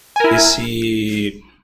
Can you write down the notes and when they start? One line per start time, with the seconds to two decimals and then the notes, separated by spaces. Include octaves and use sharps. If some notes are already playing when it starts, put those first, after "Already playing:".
0.16 G#5
0.20 A#4
0.24 E4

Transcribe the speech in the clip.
esse